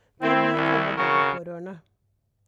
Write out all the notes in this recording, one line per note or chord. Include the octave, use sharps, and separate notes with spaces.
D#3 C4 E4
C2
C#3 F#4 A#4 C#6